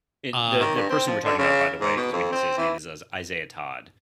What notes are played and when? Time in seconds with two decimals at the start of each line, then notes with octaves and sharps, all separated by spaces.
0.60 D#3
0.75 G2
0.90 C4
1.07 F3
1.24 D3
1.38 C#3
1.80 G#2
1.97 B2
2.12 F2
2.32 C4
2.57 E3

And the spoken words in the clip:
It, Uh, the the person we're talking about, by the way, because we didn't say his name, is Isaiah Todd,